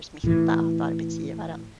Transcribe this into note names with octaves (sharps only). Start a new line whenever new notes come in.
A2 E3